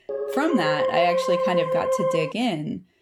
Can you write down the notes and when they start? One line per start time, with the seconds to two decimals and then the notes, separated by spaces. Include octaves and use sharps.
0.09 G#4 C#5
0.49 C5 C6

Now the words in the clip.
from that i actually kind of got to dig in